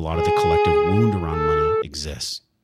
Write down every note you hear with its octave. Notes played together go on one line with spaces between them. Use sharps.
G#4
A4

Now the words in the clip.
lot of the collective wound around money exists.